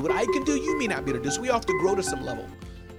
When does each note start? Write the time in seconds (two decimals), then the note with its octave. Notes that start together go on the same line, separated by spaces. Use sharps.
0.09 F#4
0.28 F#4
0.48 A4
0.68 F#4
0.88 C#4
1.08 A4
1.28 C#4
1.48 C#4
1.68 F#4
1.87 C#4
2.07 C#4
2.28 C#4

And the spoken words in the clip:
What I can do, you may not be able to do. So we all have to grow to some level.